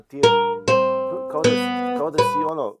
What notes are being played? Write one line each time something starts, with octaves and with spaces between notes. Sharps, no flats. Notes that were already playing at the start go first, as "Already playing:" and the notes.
A#4
C4
B3
B4